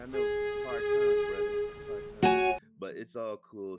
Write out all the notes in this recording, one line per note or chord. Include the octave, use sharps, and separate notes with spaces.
G#4
F#4 C#5 G#5